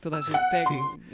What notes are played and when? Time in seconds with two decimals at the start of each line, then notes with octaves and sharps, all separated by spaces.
0.13 E6
0.34 F#5
0.66 C6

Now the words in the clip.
toda a gente pega Sim.